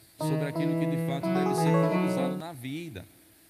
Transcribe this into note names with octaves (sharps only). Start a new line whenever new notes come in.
D#3 D#4
E3 E4
F#3 E4
F#4
G#4
E3 G#4
A4
C#5
E4
F#3 D#4
D#4
C4